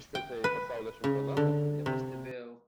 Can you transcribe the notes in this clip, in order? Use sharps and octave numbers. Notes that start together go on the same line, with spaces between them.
G5
B4
C#3
D3
C3